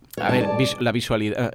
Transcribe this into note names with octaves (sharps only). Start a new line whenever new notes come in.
C#5
A5
D5